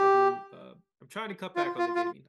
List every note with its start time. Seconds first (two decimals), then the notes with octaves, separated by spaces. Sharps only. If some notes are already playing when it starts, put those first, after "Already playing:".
Already playing: G4
1.56 F4
1.78 F4
1.95 F4